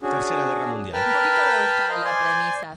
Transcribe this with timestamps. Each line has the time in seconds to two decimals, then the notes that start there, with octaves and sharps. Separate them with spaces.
0.02 C#4 D4 F#4 G#4
0.93 A#4 B4 G5 A5 B5 F6
1.89 C5 D#5 F5
2.05 C5 D5 G#5 C6